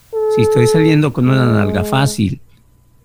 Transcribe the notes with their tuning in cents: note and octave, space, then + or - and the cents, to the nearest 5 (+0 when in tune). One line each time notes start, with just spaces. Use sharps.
A4 -30
G#3 +20